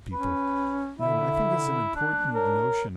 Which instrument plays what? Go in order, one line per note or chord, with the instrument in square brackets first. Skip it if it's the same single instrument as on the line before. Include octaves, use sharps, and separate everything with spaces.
[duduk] C#4 [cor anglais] B4
[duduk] D3 [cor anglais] E4 [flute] E5
[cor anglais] D4 [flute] F#6
[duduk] A#4 [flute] C#5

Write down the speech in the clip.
people, and I think that's an important notion